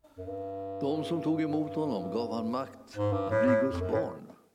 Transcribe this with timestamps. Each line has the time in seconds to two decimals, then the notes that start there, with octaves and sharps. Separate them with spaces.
0.18 F#2
0.26 G2
2.96 G#2
3.12 G2
3.30 A2
3.47 A2
3.72 F2
3.81 F#2
3.92 A2